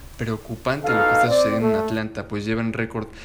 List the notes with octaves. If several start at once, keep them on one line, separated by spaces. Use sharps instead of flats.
B2 D#4 A4 F5
C4 D5
A3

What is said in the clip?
preocupante lo que está sucediendo en Atlanta, pues llevan récord